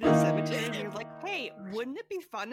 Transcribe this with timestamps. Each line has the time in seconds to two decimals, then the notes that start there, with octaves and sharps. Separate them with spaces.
0.03 D#3 A#3 D#4 E4